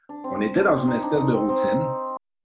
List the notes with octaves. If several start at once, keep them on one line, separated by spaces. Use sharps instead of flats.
D4
C4
D4
D#4
D4
D#4
C4
C4